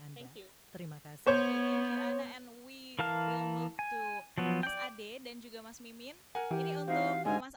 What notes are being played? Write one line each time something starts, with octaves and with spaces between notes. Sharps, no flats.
B3 C5 C#5 G6
E3 A#4 F5 A5 F6
G#5
F3 F#3 B3
D5 G5
A#4 F#5 G#5
E3 G4
C4 D#4 E4 F#4 F5
G#2 D3 D#3 D#4 F5 G#5